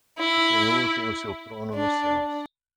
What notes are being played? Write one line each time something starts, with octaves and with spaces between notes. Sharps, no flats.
E4
D4